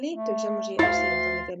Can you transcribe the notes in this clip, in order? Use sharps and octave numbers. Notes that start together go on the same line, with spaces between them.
A3
D2 E4 C#5 F5 C6 A6